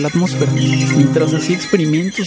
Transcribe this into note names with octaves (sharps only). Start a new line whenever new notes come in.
C3 D#3 C4 D#4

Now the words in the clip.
la atmósfera, mientras hacía experimentos